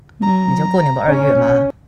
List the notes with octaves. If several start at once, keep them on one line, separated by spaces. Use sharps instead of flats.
A#5
C#4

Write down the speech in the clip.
嗯，你就过年不二月吗？